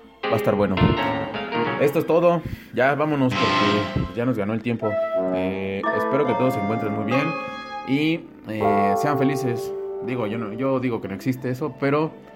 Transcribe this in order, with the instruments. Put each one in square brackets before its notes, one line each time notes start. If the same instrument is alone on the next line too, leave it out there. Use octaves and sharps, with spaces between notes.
[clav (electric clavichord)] G#3 C4 G4 G#4 C5
A3 D4 F4 A#4 E5
D#2 A2 C4 C#4 A4 A#5
G#3 A3 F5
A#2 D#3 A#3 A#4
C#3 F#3 C#4
[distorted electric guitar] G2 F3 [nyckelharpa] C4 E5
[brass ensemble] E5
F#2
[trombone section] A3 A4 B4 [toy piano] E4 E5 [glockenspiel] D6 G6 A6
[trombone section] E3 G#3 C#4 [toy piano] C5 C#5 A#5 [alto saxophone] F5
[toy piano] C5 C#6 [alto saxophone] G#5 [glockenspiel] D#6 C7 D#7
[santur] G3 C#6 [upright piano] A4 F5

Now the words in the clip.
va a estar bueno. Esto es todo, ya vámonos porque ya nos ganó el tiempo. Eh, espero que todos se encuentren muy bien y eh, sean felices. Digo, yo, no, yo digo que no existe eso, pero